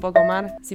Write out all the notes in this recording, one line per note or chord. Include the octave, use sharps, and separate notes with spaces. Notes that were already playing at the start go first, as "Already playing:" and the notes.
E5